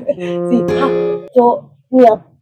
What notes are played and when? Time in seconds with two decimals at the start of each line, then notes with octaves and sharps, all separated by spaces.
0.19 F3
0.68 G#4 D5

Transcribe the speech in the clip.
sí, ah, yo, mi ah,